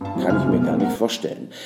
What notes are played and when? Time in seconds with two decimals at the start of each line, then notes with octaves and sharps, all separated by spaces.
0.01 G2 A5
0.15 E3 F#3 G3 C4
0.29 C#2 F#2 E5 F5 G#5 F6
0.45 B1 F2 G#2 B2 G#3
0.64 A3 A#3 C4
0.80 A#4 F#5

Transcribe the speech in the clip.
kann ich mir gar nicht vorstellen.